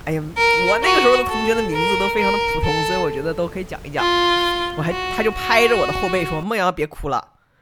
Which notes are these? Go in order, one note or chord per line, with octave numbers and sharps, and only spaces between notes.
A#4
F#4
A4
A#4
A#4
A4
F4
F#4
F#4